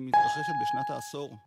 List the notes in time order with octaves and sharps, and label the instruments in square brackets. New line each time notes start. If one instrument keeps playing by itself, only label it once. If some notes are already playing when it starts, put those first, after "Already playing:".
[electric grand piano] G#5